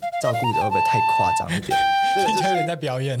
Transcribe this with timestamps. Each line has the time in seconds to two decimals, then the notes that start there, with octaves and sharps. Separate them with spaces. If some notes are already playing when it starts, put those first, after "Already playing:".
0.02 F5
0.12 F5
0.23 D#5
0.34 F5
0.44 A#5
0.53 A5
0.61 G5
0.71 A5
1.71 G5
2.26 A5
2.40 G5
2.55 F5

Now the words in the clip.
照顾者会不会太夸张一点？这个就是听起来有点在表演。